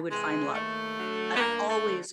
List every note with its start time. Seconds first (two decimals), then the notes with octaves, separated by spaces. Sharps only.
0.09 C3 E3 G#3
0.53 D#2 A3
0.96 D3 F#3
1.35 B3
1.39 G2 A#3
1.69 A3
1.83 D3 F3